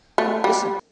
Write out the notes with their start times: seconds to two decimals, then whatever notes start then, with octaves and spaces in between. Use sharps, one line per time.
0.18 A3
0.44 G3